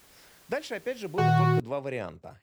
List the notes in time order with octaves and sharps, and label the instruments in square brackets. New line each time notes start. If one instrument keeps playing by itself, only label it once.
[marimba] A#2 D#3 [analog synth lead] F#4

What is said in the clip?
Дальше, опять же, было только два варианта.